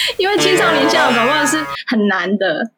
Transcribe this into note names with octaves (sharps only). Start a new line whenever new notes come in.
D3
F#2
G#2
A2
B2
C#3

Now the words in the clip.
因为青少年现在搞不好是很难的。